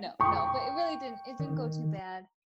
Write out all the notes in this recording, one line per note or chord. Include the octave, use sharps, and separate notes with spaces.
G5 C#6
D#3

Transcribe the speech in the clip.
no, no, but it really didn't. It didn't go too bad.